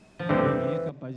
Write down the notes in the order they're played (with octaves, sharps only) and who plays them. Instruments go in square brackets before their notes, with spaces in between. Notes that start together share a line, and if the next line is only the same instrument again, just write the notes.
[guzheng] F3
[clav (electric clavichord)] G2 D3 A3 C4 [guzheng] E3